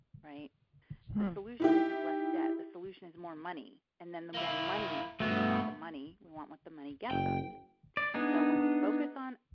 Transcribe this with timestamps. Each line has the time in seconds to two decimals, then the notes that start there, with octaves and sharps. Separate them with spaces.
1.60 D#4 E4 G4
4.34 A#3 E4
5.20 G2 B2 A3 B3
7.11 F#1 G5
7.97 D5
8.14 B3 D4 D#4 G#4